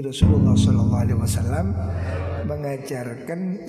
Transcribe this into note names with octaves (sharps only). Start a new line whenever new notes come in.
F1 F2 G#2